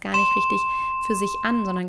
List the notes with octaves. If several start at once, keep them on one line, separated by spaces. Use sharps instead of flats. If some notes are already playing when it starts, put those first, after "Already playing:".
C6 E7